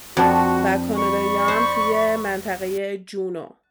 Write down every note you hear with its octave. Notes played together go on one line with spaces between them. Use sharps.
F2 D4 F#4
D5 B5 C#6
C5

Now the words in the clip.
و کانادایی هم توی منطقه جونو.